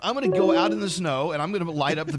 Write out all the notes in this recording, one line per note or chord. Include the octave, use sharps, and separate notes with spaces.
F#4
C#5
E4